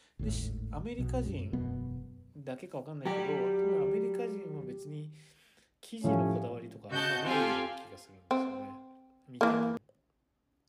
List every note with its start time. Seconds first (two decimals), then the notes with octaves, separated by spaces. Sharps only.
0.19 G#1 D#2 A2
0.98 B1 B2
1.26 F#2
1.53 E1 F#2 B2 B3
3.05 F#3 G3 G4
6.04 A2 F3 G3 C#4
6.91 C#3 F#4 D#5 A5 G6
7.25 C4 F4 G4 A4 F5 G#5
8.31 C4
9.41 E3 A#3